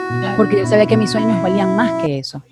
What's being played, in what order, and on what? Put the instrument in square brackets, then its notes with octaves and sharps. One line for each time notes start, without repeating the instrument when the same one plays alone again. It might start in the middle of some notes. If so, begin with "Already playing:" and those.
Already playing: [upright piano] E4 [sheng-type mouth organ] F#4
[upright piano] B2
D4
[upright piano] B2 [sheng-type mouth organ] E4
[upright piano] B2 [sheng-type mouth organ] F#4
[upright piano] C#4 [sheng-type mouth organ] E4
[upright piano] F#3
C#4